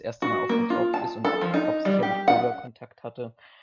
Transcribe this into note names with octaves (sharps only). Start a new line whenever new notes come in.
F#4
A#3
F4
A5
A4
F3
D#4
G3
G4
F#5